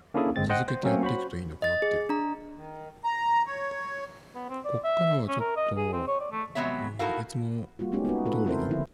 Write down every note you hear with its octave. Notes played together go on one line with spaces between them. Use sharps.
A#3 C#4 D4 E4 G#4 A4
G1 G#3 C4 A6
C5 D#5 F#5 G5 F#6
C5
F#3 A3 A#3 C4 C#4
F#4 C5 C#5 B5
D#5 A6
G#4
D4 A#5
D#3
A#5
C#5
B3
C4
D5
E5
C#4
A#4
D#5
G#4
C4
C#5
D5
A3
C3 F#3 G#3 B3 C#5 E5
D#4 E4 F#4 A4 A#4 F5
G3 A#3 F4 F#4
G#3 A3 B3 C#4 D#4 G4
B3 D#4 F#4
F4 A4 B4
C#3 C4 E4 A4 A#4 C5
D3 F3 E4